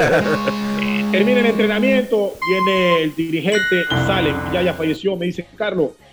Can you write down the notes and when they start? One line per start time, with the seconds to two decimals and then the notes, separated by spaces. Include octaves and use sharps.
0.21 G#3 C#5
2.42 C6
3.52 F#6 A#6 C7 F#7
3.90 C2 F2 D3 G7